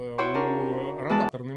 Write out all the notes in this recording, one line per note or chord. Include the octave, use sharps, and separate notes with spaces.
E4 F#4 C#5 G5 C6 C#6
C#4 D4 A#4
E2 G#3 E4 B4 A5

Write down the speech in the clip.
э, у ротаторной